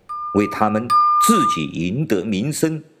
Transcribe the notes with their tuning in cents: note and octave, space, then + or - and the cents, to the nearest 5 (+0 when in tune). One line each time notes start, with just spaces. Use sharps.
D6 +40
D6 +40